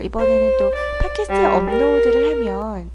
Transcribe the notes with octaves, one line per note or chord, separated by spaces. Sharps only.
C5
D5
G3
A#4